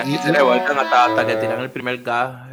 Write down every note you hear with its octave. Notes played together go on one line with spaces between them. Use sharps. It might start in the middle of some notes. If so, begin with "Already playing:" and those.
Already playing: F#3
B3
F#3
A3
E4
A2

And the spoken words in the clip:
aquí y- se y- revuelcan hasta, hasta que tiran el primer gas.